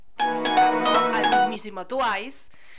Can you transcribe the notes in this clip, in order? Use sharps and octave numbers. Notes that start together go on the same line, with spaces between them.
E3 A#3 D#4 F#4 B4 G#5
G#5
F#5
D#5
E5
G#5
F#5